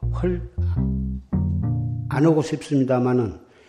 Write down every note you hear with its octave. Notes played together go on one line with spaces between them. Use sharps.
A#1
F2
C2 C3 G3
F2 D3 F#3 A#3
F1 A#2 D3
D3